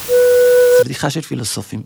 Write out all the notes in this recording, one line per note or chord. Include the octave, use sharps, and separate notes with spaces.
B4